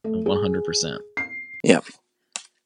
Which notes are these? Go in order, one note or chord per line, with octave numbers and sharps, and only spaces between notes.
A3
G#4
C7